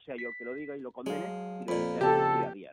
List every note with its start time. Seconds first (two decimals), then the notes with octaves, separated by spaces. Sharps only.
0.18 B6
1.06 F#3 G#3 F5
1.68 F2 A#2 B5
2.01 C#3 G4 A4 A5